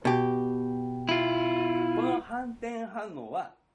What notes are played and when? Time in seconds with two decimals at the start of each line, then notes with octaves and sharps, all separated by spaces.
0.05 B2 G4
1.09 E4 F4